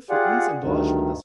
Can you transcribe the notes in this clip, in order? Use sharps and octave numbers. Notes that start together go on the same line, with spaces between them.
F4 G4 G#4 D5 F#5
D2 G2 D#3